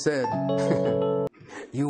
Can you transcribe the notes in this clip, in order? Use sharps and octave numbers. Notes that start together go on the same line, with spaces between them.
A5
C#3 F#3 C#4 E5 G#5
A4 C#5
B4
A4
A4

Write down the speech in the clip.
said, you